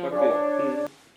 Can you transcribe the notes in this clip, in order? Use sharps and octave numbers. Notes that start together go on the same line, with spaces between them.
D4 C#5 D5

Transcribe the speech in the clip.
No. taky. Hmm.